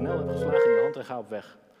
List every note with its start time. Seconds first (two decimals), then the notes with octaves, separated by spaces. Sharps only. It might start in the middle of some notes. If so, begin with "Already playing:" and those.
Already playing: F2 C#3 F3
0.09 A#4 C5
0.26 C5
0.39 B4
0.51 A#4 C5